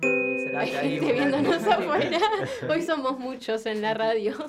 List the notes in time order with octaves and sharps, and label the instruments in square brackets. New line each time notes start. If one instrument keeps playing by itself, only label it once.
[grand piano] C4 [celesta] G4 B4 C5 [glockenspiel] D#7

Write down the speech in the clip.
Y de Cerati ahí. viéndonos afuera. Hoy somos muchos en la radio.